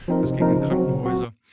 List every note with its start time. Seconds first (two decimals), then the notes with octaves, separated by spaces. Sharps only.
0.08 F3 C4 D#4 A#4
0.24 C3
0.40 F3 C4 D#4 A#4
0.56 C#3
0.71 F#3 C4 F#4
0.87 C#3
1.03 F#3 C4 F#4